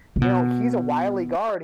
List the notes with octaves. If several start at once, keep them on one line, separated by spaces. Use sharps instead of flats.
C3
B2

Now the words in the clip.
you know he's a wily guard.